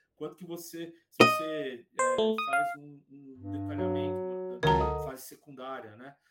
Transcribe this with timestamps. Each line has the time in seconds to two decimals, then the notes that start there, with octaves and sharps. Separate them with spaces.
1.21 D#5
1.99 C5
2.18 A3
2.38 D#6
2.53 F5
3.38 G2
3.78 F#3
4.63 C#2 D#3 F#3 A#4 A5 A#5
4.80 D3 D#5 D#6